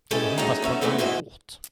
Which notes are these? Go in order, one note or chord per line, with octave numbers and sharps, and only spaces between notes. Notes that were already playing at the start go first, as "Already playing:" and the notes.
G#3 C#4 E4 G4 A4
F#3 D#4 G#4 A#5
B3 C#4 E5
E3 F3 G#3 A3 B3 C4
D#2 G#2 E4 F#4 C5 D#5